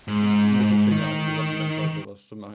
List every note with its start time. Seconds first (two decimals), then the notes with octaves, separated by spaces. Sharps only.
0.08 G#2
0.91 D#3